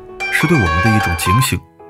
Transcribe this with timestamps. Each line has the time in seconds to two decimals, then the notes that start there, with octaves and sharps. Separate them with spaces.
0.20 G5
0.41 C#6
0.54 G5
0.66 C#5
0.85 G5
1.00 G6
1.26 C6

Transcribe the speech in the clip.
是对我们的一种警醒，